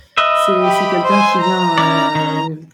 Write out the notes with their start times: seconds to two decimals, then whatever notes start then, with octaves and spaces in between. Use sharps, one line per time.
0.17 B4 D#5 E5
0.62 G4 B5
1.08 C5 G#5
1.42 A#5
1.78 C#4 E4 D5
2.15 D#3 C#4